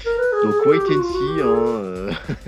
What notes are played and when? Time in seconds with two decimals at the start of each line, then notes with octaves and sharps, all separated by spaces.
0.06 A#4
0.19 B4
0.33 G#4
0.46 G#4
0.59 A4
0.73 G4
0.87 F#4
1.00 F4
1.14 F#4
1.27 G4
1.41 G#4
1.55 A4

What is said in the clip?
Donc, wait and see. Hein, euh,